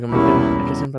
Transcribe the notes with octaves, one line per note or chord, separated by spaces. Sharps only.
E2 B2 G3 A#3 C#4 E4